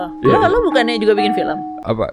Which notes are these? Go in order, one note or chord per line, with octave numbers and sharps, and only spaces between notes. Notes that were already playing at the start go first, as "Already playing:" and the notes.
Already playing: D#4 G#5
D#4 C#6
D#4 G#5
D#4 F#5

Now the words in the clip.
Iya, lo lo bukannya juga bikin film? apa